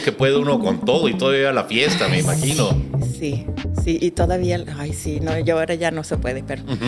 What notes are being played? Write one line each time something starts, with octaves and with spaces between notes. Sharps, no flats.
C#3
B3
A#3
G#3
A#3
G#3
F#3
G#3
F#3
F#3
F3
C#3
D#3
C#3
D#3
C#3
D#3
C#3
C#3
C#3
B2
A#2
F#2
F2
F2
F#2
G#2
F#2
F2
G#2
F#2
G#2
A#2